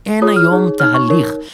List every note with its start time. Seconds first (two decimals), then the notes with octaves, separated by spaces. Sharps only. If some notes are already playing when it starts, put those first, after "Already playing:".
0.22 F4 G#4 C#5 D#6
0.36 F6
0.51 D#4 G#4 C#5
0.80 C#5 F6
0.83 D#4
0.94 C#6
1.09 D#4 A#4 C#5